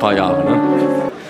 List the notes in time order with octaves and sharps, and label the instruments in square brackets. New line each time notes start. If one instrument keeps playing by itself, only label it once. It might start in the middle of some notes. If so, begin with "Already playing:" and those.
Already playing: [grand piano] C#4
[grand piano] D3 [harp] D#4
[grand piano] D3 [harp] C#4
[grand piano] A3 [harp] D4
[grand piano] F#3
[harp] C4
[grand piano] A3 [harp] C#4